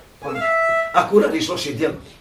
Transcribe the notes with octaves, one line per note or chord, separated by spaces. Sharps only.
G#5
E6
F5
E5